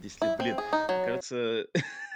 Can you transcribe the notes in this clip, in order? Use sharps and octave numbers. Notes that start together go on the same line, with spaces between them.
E4
C4
G#4
D#4
F#3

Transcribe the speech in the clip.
10 лет? Блин, мне кажется,